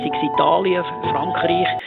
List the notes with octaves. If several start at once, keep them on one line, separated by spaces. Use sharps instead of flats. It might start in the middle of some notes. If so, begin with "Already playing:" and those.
Already playing: B2 A3 C#4 F#5
A5
B5
A2 E3 B3 A5
F#5
E5
F#5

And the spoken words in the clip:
sei es Italien, Frankreich,